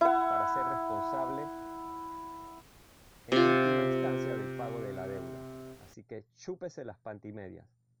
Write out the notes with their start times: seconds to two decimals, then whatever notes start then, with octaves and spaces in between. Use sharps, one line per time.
0.01 E4 F#5
3.32 C3 F4